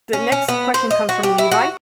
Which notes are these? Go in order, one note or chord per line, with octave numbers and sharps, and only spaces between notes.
C#4
C#4
B3
C5
D#5
F#4
G4
E4
F#4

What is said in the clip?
The next question comes from Levi.